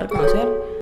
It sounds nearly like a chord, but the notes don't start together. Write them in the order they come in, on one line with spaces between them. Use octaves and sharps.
G#4 G5 A4 C#5 F#4